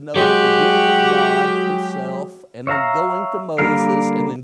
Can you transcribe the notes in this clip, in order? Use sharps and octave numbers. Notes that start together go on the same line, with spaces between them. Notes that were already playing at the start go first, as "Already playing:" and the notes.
F#3 G#3 F#4 G4
C#5 E5 F5 A#5
D3 G3 A#3 A#4 F5